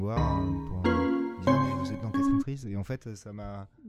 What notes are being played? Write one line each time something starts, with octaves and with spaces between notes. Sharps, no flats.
C#2 D#3 B5
A#3 C#4 F4 B4
C#3 C4 C#5 C6
C#4